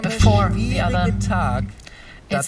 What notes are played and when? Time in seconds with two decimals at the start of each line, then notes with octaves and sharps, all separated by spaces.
0.20 A1 G2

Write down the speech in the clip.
before the schwierige other. Tag It's